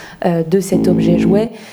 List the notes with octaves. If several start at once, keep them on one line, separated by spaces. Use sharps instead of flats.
A1